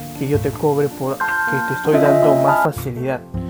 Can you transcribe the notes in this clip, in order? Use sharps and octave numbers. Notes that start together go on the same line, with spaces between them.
A5 C6 F6 G6
C#4 F4 D#5 E5
G#5 A5 B5 D#6 F6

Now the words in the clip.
que yo te cobre por que te estoy dando más facilidad.